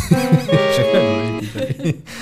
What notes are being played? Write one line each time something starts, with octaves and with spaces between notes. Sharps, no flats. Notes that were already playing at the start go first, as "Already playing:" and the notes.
B3 C4
G#3 G4 A#4 C#5
A#3 E4 G#4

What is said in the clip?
Všechno je důležité tady.